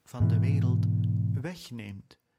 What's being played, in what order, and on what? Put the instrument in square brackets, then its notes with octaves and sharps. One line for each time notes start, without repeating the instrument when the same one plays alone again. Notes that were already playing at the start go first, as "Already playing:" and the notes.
[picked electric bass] G#2 B2 E3